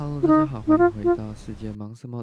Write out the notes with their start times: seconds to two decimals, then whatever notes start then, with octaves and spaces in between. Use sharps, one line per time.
0.23 F4
0.27 D#4
0.67 D#4
0.78 F4
1.04 F4